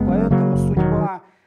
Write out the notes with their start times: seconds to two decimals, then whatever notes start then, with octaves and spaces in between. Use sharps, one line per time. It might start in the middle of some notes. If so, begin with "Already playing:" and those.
Already playing: F#1 G#3 B3
0.08 F#2
0.31 C#3 F#3 A#3
0.54 F#1
0.76 E1 D#3 F#3